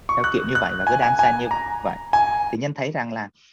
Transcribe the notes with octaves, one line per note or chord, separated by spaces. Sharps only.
C#6
F#6
F#6
G#5
G#5
G#5
A#5
G#5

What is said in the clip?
theo kiểu như vậy và cứ đan xen như vậy. Thì nhân thấy rằng là